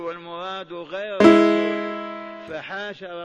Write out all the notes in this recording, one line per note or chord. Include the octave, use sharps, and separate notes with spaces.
G#3 E4